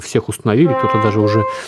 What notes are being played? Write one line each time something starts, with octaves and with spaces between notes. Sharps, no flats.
C4
C5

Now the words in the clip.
всех установили, кто-то даже уже